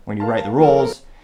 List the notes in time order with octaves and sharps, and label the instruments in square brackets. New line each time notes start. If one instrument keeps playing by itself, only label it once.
[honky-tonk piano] A#4 F5 A5
[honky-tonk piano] F3 A#3 [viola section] A4 A#4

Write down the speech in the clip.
When you write the rules,